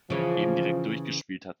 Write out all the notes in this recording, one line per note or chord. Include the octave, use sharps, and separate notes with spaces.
C#3 E3 F3